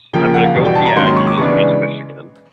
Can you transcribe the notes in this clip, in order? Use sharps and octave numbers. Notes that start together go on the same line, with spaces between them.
C#3 F3 A#3 G5
G5
F#5
F5
E2 B2 G3
G5
A5
A#5
G#2 D#3 F#3 A#3 C#4 C6
C6
C#6
D6
C#3 E3 G#3 B3 D4 C#6